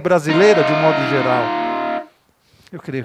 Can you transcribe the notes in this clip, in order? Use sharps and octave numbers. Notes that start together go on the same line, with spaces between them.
D#4 F4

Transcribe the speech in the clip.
brasileira de um modo geral, eu creio